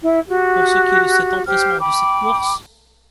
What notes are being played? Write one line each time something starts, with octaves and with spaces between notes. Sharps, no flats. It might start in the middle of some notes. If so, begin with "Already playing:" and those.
E4
F#4 G4
G4 C5 G5 F6
G5 B5 D6